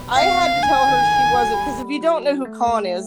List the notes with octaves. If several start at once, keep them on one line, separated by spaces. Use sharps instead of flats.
F5
G#5